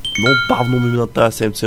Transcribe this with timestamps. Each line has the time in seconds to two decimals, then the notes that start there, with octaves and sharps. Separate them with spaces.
0.05 G7
0.15 C#7
0.26 F6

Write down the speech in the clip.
много бавно ми мина тази седмица.